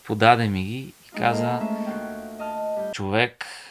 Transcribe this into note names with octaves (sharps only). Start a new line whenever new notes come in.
G#3 D#4 F4
A#3 E4 F4 A4 A#4 C5
G#3 A3 C#4 E5
D2 F4 F#5 G5
D#5 A5 F6
G2 G6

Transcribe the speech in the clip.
подаде ми ги каза човек,